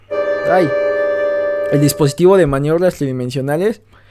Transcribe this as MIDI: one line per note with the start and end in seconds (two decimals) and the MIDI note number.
0.11 2.13 40
0.11 2.13 44
0.11 2.13 67
0.11 2.13 68
0.11 2.13 74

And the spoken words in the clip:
ay, el dispositivo de maniobras tridimensionales